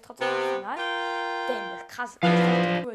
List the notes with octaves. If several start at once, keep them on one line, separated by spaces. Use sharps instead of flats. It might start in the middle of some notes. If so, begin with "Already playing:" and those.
C3 B3
F4 A#4 G5
E3 F3 B3 D4 F5